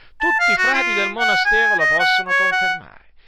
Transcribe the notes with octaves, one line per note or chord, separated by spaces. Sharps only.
A5
F5
F#4
F4
F#5
G#5
D#5
F#5
C#5
F#5